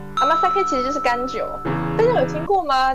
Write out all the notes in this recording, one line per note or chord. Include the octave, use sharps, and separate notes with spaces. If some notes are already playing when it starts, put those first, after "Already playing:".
Already playing: D3 G3
E6
E2 C#3 E3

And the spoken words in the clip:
阿玛萨克其实就是干酒，大家有听过吗？